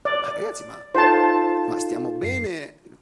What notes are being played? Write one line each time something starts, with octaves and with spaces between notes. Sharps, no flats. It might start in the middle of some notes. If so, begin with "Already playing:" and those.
D5
D#4 F4 A4 C5 A5
F#2 C7